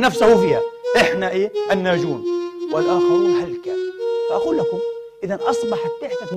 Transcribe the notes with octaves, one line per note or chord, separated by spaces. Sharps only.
A#4
B4
G#4
F4
F4
F4
D#4
F4
F#4
A#4
A#4
B4